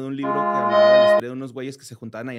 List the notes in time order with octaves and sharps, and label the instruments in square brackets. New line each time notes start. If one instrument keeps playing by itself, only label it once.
[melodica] G#3 F4
[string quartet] D#5